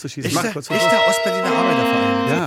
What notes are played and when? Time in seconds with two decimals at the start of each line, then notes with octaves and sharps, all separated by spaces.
0.69 A#4 E5
1.44 A#3 C4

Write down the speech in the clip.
zu schießen. Echter, echter Ostberliner Arbeiterverein. Ja.